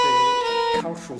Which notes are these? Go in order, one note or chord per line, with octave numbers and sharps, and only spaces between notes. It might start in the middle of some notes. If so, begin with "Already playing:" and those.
Already playing: B4
A#4